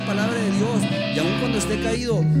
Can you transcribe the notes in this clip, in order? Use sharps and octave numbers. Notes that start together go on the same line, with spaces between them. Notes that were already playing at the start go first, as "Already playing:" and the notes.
Already playing: G3 E5
A2
G3
A2
G3
F3 E5
D5
F2 E5
F3
C3
F3
F3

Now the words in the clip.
palabra de Dios y aun cuando esté caído,